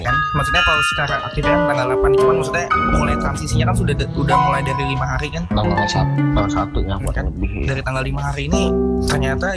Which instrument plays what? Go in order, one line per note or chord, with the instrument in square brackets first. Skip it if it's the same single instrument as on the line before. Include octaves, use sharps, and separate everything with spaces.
[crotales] D#6 G#6
F6 G#6 A6 D#7 F7 F#7
[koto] D#5
D4 B4
[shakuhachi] G4
[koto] C3 G#3
[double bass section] G1 D#2 F#3 [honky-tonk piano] D#6 F#6 C#7
[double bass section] C2 F2 A#2
E3
[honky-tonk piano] F#5 B5 C6
[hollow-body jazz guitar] G#2
F3
A5
C#3
D4
D4
[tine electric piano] C2 F#3 B3 G4 E5